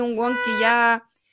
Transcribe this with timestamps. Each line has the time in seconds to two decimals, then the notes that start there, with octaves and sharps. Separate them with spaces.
0.24 B4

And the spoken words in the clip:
Un guan que ya